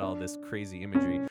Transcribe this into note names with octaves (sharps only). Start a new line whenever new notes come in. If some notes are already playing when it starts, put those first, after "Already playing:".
D4
C#4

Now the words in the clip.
all this crazy imagery.